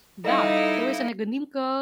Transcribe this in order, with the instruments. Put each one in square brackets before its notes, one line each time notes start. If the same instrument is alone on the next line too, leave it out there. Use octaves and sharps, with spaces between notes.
[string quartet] G3 D#4 E4 [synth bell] A4 D#5 F5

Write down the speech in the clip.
Dar trebuie să ne gândim că